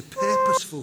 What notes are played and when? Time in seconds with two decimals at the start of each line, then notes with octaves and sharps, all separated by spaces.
0.18 C5